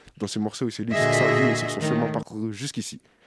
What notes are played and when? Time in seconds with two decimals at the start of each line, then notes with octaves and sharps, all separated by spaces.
0.92 A#2 D3 F#4 G#4 D#5 E5
1.79 A2 D#3